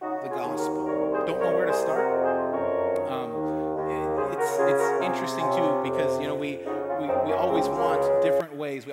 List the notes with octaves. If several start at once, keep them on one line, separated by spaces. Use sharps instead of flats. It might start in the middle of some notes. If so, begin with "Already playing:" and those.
C#3 D#4 F#4
F4 G#4
D#2
F#4 A#4
C2 A#4 C#5
G#4 C5
C2
A#4 C#5
C3 G#4 C5
F#4 A#4
F2
G#4 C5
F#2 A#4 C#5
D#3
D#2
D#2
C#3 G#4 C5
F#4 A#4
C#3 F4 G#4
F#4 A#4
C3 F4 G#4
C3 C#4 F4
F2
F2
C#3 D#4 F#4
C#4 F4
F#2 C4 D#4
A#3 C#4
C#2 G#3 C4
F#3 A#3
C#3
G#3